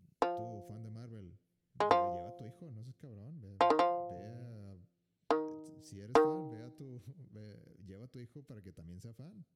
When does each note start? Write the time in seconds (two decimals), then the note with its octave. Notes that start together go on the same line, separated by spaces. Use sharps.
0.22 F3
1.80 G#3
1.91 F3
3.61 F3
3.70 D#3
3.79 F3
5.30 D#3
6.15 D#3